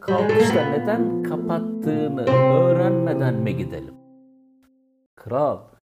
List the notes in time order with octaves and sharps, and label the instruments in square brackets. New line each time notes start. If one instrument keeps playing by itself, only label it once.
[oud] G3
G#3
A3
A#3
[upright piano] A#2 [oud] B3
[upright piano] F3
A3
A#2
[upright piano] C3 [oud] C4
[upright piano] E3
C3